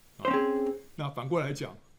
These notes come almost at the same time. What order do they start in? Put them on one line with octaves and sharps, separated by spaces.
C5 C#4 C4 G#4